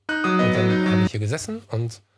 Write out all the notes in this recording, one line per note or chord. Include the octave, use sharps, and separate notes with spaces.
D#4 F#6
F#3 D#6
B3 D#5
F#3
D#4
F#3